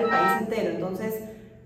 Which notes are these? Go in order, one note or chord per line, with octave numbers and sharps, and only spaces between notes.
G5 A#5 E6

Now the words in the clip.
el país entero, entonces